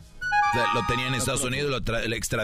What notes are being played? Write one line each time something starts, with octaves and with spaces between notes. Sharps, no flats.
F#6
G#5
D6
A#5
D#6